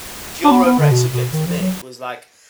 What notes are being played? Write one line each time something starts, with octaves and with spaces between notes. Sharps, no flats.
D4
B3
B3
D3
B2
B2
D#3
F3
F#3